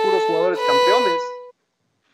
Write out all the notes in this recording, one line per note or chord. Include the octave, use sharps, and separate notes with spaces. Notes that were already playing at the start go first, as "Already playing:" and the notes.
Already playing: A4
B4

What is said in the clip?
Puros jugadores campeones.